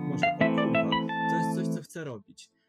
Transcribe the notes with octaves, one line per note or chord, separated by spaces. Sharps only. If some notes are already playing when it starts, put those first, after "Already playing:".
Already playing: D3 F3 B3
F5
E3 A3 C4 E5
D5
E5
B5
A5